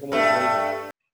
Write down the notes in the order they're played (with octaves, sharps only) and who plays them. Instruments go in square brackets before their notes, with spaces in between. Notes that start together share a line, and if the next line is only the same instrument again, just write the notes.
[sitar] G2 A3